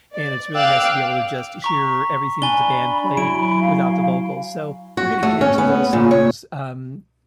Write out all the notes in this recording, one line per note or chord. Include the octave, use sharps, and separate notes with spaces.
D5
F5 G5 D6 E6 F#6
A#5 C#6 B6
D4 G#5 B5 G7
F#3 E4 D7
F5
F#4
A3
C#4
B3
A#2
C#5